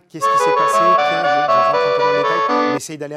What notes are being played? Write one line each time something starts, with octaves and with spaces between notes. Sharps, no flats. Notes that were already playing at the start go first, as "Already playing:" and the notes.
A4 C#5
G#4 B4
A4 C#5
C#5 E5
D5 F#5
D5 F#5
C#5 E5
B4 D5
B4 D5
D5
A4 C#5
B3 D4